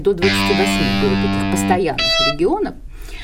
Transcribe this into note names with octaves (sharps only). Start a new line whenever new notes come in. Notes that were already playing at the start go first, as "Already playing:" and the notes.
G2
E5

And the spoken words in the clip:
до 28 было таких постоянных легионов.